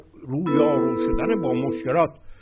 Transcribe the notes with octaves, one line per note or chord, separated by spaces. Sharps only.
B3 E4 A4 B4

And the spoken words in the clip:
رویارو شدن با مشکلات